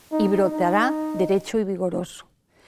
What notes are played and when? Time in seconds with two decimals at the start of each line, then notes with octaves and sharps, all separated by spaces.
0.12 D#4
0.44 D#4